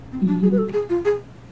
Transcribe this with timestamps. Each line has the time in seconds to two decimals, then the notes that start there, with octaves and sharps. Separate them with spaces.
0.12 C4
0.27 D4
0.43 G#4
0.52 B4
0.58 A4
0.73 G#4
0.89 F4
1.05 G#4